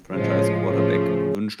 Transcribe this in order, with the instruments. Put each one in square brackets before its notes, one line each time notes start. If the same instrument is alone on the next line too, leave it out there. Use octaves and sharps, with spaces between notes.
[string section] A2 F3 G#3 [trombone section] C#3
[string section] A2 F3 A3 [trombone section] C#3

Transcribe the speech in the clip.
Franchise-Quarterback wünscht.